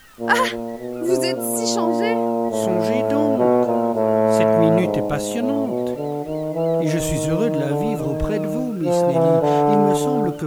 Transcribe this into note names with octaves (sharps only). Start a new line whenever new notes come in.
A#2
A#2
B2
C3
A#2
A2
B2
A#2
A2
G#2
G#2
A2
B2
D3
D#3
E3
D#3
D3
D#3
F3
E3
D3
D3